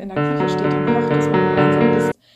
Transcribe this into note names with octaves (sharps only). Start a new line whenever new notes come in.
D3
F#3
D3
A#3
D3
F#3
D3
A#3